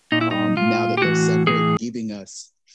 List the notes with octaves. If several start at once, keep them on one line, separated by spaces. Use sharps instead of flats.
A#2 D#4
E4
D#4
A#2 F4
G4
A2 E3 F#4
A2 E3 G#4